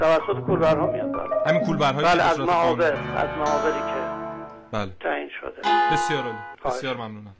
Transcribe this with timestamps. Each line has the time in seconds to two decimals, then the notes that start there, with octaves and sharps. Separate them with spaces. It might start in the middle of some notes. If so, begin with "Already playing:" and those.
0.20 C#6
0.32 B2
0.48 A1
0.65 D#3
0.83 D#5
1.01 C#4
1.14 D6
1.31 D#5
1.46 D#5
1.61 G3
2.92 D2 B2 F3 D5
3.46 A3 E4
5.63 F4 G#4 B4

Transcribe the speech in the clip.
توسط کولبرها میاد بله. همین کولبرهایی بله از معابر از معابری که بله. تعیین شده. بسیار عالی. بسیار ممنونم.